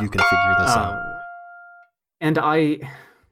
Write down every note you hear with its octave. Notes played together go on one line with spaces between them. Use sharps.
F5 C#6